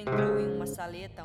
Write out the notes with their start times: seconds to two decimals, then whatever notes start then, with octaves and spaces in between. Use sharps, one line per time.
0.07 C3
0.12 G#2
0.18 C#3